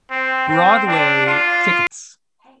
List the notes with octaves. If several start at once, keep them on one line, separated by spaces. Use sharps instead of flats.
C4
C4
D4
F4